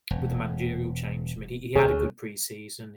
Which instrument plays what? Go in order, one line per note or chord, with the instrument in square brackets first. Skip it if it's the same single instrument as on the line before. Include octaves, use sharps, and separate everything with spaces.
[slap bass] E1
[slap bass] D2 [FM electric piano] G#4 C#5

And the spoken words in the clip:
with the managerial change. I mean, he, he had a good preseason.